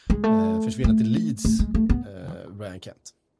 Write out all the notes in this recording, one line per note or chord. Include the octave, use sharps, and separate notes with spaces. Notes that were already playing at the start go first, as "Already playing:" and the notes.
G#3
A3
A3
A3
G#3
A3
B3